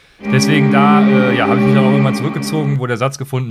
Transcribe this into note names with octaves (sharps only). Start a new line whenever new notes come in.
D3 G#3 A#3 C#4 G4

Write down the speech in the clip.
Deswegen da, äh, ja, habe ich mich dann auch irgendwann zurückgezogen, wurde der Satz gefunden,